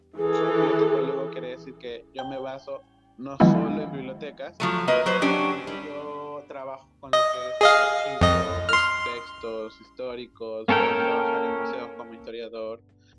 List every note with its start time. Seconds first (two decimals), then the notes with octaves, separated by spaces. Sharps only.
0.18 E3 G#4 A4
2.19 G5
3.40 D#3 F3 F#3 G#3 B3 E4
4.60 F3 F#3 A3
4.88 A#3 B4 D#5
5.06 F#3 B4 C5
5.22 F#3 C#4 D4 G4
5.67 G3
7.13 D#5
7.61 G#4 D#5 F5
8.21 F2 D#5
8.69 C6 F6
10.68 A#3 C#4 A4 A#4 G5